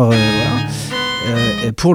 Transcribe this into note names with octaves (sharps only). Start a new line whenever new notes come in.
C#2 A2 D3 D#4 G#5
B3 C6
C2 F3 G#3 D#5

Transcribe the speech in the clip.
euh, voilà. Euh, pour